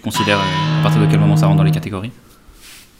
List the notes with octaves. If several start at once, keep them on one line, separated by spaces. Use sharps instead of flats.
D#2 B5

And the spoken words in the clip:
considères euh, À partir de quel moment ça rentre dans les catégories?